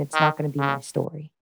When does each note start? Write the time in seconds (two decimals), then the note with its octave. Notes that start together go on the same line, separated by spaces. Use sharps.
0.14 D#3
0.59 C#3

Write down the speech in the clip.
It's not going to be my story.